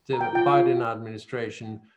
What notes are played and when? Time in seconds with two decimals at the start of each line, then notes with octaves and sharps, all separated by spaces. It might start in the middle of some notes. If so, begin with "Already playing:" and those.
0.13 A#5
0.21 G5
0.33 F4 G5
0.47 F5
0.54 F4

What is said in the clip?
the Biden administration